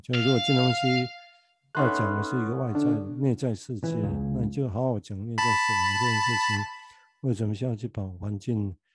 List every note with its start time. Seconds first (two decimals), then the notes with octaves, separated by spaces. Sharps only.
0.14 F5
1.75 A3 B3 C#4 D#4 C6 F#6
2.75 D3 D4
3.84 E3
4.03 C#2
5.38 A5 B5